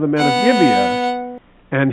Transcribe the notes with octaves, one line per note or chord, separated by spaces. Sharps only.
B3 F#5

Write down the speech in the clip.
the men of Gibeah. And